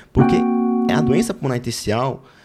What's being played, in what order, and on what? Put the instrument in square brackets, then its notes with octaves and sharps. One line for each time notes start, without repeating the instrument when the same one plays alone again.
[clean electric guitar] A#3 C4 F#4 F#5 G5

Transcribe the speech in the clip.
Porque a doença pulmonar intersticial